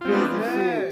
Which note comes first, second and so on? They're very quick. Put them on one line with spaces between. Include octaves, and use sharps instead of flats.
F4 C4 G#3 B3 D4